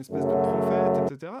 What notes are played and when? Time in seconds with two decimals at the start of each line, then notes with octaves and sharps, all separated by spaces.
0.10 F#2 C#3 F#3 A3